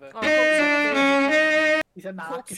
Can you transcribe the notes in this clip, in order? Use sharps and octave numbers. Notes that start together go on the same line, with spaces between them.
D#4
D4
C#4
D#4